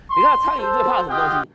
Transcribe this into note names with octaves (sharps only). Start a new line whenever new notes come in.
C6
A4 C5
F4 G4 G#4 D#5 F#5 G5